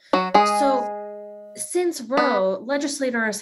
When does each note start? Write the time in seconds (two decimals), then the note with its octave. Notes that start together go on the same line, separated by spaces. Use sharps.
0.13 F#3 F#4
0.34 G#3 G#4
2.17 B3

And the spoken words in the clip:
So, since Roe, legislators